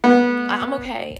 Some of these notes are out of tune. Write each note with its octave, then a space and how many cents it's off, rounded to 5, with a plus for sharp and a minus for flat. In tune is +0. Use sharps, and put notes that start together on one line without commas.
B3 -20